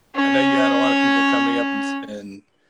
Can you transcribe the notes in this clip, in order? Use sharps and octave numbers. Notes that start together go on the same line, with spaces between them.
C#4 C#5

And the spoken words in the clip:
I know you had a lot of people coming up and, and